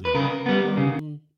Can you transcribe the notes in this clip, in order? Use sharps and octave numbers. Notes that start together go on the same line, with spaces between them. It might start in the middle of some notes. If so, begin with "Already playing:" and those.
B4
C#3 A#4
G3 B3
C#3